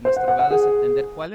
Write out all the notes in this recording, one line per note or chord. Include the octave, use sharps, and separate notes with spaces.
C5
F#5
F#5
F#5
G#4